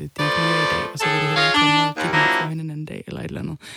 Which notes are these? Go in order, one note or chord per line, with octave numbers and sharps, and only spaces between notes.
F3 A3 F4 B4 D5
A2 G#4 A4
F4 G#4 C#5 D#5 F5
D4
D#2
F3 F#3 A#3 D4 E4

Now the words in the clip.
det ikke lige er i dag, og så vil du hellere komme og give den op for hende en anden dag, eller et eller andet.